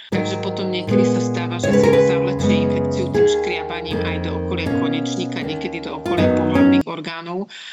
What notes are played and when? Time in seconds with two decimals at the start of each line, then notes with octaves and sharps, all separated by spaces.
0.12 G#2 D#3 F#3 A#3 A#4
0.87 A#2 G#3 B3
1.63 D#2 C#3 G#3 C#5
1.73 B4
1.83 A#4
1.93 B4
2.39 F#2 C#3 G#3 B3
3.14 D#2 D#3 A#3 G#4
3.91 F2 D#3 A#3
4.66 B2 A#3 C#4
5.42 D#2 D#3 A#3
6.06 F4
6.17 F#2 D#3 F#3 B3 D#4
6.55 C#4